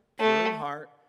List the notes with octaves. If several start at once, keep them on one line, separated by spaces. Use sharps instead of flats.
A3